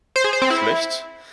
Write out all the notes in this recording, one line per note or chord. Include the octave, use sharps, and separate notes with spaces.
C5
G#4
C5
C4
E4